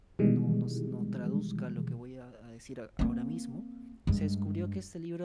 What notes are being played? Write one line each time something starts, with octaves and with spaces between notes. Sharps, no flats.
B2 D#3 E3 G3 G#3
A#3 C4
G2 G#3